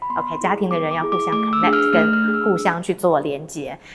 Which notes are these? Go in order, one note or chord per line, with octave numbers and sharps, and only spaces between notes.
B5
B3 C6
E4 G#4
B3 D6
D6
E4 G#4
D6
A3 D6
E6
D4 G#4
F6
A3 F6
F6
D4 G#4
E6
D4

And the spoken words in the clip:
OK，家庭的人要互相 connect，跟互相去做连接。